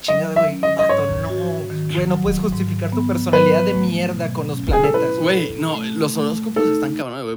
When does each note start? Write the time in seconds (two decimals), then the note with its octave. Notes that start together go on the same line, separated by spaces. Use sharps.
0.08 F#3 D#5
0.36 E5
0.49 C#4
0.63 D#5
0.79 D#5
0.89 G#2 C#5
1.30 F#4
1.70 D#3
2.11 F#3
2.52 G#2
2.92 B3
3.32 F#3 B4
3.74 A3
4.13 B2
4.54 C#4
4.73 G#4
4.84 A4
4.94 E4 B4
5.34 A4
5.75 A3
6.15 A3
6.56 D#4 A4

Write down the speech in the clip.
chingada, güey, vato, no. Güey, no puedes justificar tu personalidad de mierda con los planetas. Güey, no, los horóscopos están cabrones, güey.